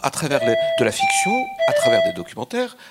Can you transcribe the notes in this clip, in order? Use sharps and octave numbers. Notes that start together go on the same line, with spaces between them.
D5
E5
G5
E5
D5
E5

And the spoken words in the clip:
à travers de la fiction, à travers des documentaires,